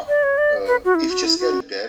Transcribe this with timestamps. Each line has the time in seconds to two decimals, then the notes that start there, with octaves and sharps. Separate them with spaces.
0.08 D5
0.23 C#5
0.38 D5
0.66 B4
0.85 F#4
0.95 E4
1.10 F#4
1.24 E4
1.39 F#4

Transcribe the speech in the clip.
e, i v České lípě